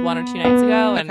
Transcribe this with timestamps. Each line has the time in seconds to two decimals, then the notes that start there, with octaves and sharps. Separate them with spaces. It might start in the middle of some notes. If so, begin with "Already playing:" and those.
Already playing: B3
0.45 B3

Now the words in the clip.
one or two nights ago, and